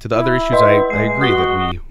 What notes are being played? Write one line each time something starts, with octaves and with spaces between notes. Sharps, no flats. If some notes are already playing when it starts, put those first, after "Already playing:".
E4
B4 D#5 C6
G#3 C7
F#4 D#6 G7